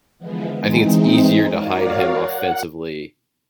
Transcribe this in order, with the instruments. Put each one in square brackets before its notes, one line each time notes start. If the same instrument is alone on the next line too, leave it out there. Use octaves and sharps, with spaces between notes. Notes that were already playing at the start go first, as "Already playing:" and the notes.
[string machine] D3 E3 F3 G#3 B3
E3 G#3 C4 D#4
F#4 A#4 C#5 D5 F5
F#5